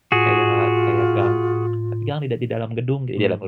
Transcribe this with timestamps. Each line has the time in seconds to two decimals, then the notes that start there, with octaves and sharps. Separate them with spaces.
0.12 A2 F4 F#4 G#4